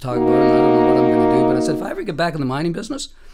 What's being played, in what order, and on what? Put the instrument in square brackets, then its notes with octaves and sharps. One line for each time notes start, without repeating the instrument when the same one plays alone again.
[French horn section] A#3 D#4 F#4